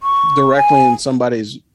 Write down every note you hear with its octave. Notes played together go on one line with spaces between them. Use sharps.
C#6
G#5